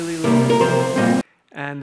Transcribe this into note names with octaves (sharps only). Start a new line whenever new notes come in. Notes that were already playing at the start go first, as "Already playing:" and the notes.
C3 G3 A#3 A#4
A#4
C3 F3 C4 C5
A#2 G3 C4 D#5